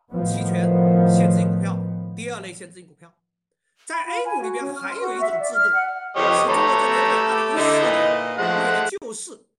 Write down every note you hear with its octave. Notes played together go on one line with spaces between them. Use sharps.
A2 D#3 F3 B3
B5
F4
G#5
F#4
C#4
F6
C6
F#4
E5
D5
F6
F#5
F2 G4 C#5 D#5
A3 G4 A4 B4 C#5 A#5
D3 D#4 E4
A#2 B3 D#5
F3 G#3 A3 F#5